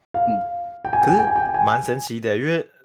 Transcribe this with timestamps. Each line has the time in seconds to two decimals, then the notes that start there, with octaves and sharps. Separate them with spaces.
0.14 F5
0.85 G5
0.93 G#5
1.01 G5
1.10 G#5
1.19 G5
1.27 G#5
1.36 G5
1.54 G#5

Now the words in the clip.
嗯，可是蛮神奇的，因为